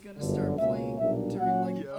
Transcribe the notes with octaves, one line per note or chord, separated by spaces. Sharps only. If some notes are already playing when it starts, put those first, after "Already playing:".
G1 F#2 D3
C#2 B2 A#3 C#4 E5
B1 A#2 G3 A#3 D4 E5
A#2 F#3 C#4 F#5